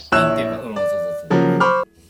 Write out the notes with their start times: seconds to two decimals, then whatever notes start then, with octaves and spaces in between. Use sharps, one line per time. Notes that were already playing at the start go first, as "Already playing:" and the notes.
0.12 A#1 E4 C#5 E6 F#6 E7
0.76 D5
1.30 C#3 F3 F#3 A#3
1.60 C5 B5 C#6 D6 F6